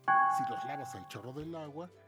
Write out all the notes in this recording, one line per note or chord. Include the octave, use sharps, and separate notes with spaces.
G5 G#5 C#6 F#6 G#6